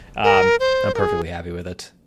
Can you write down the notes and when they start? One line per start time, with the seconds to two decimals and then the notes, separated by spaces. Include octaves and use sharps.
0.24 A#4
0.60 C5
0.95 A#4
0.99 G#4